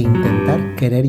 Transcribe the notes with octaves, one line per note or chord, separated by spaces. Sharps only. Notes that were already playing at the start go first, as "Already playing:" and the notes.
A2
F#3
G2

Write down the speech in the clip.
intentar querer